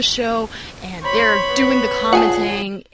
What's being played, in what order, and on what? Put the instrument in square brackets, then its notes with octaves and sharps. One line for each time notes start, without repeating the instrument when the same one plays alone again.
[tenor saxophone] C5 [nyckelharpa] C#5 B5
[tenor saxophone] B3
[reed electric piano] F4 [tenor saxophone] G#4 [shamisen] F#5 G#5 A5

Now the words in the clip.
show and they're doing the commenting.